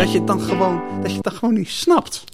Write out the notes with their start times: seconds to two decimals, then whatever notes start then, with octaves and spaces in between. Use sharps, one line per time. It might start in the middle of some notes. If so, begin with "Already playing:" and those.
Already playing: A2 G3 B3 D4
0.48 G3 B3 D4 A4
0.91 G2